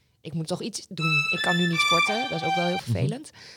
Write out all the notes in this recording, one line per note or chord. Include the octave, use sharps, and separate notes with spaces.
E6
A6
D6
G5
G5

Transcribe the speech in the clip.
Ik moet toch iets doen. Ik kan nu niet sporten. Dat is ook wel heel vervelend.